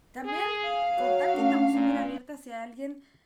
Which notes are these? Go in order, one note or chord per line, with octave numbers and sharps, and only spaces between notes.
G#4
F5
F#3 F#4 C#5
A3 C#4 D4
A#2